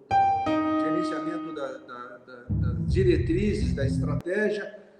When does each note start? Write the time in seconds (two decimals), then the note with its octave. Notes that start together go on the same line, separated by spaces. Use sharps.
0.11 G5
0.46 D#4
2.50 D2 G#2 E3
2.73 E3 F#3
2.88 F1 C2 F#2
3.16 E1
3.59 C2 F2 F3 B3
3.81 A#1 B2 E3 C4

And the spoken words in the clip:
do gerenciamento da, da, da, das diretrizes, da estratégia